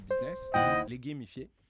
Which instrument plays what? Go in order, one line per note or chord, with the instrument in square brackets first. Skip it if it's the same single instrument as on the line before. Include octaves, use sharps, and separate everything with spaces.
[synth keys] C5
[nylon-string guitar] D#2 E4 F#5 [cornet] D#5 [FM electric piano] G5